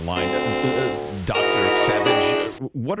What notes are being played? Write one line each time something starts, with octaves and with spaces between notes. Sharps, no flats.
D2 C4
G#2 E4 F#4 A#4 D#5
D4 G#4 G5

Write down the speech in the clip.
line. Uh, uh, Doctor Savage, uh, what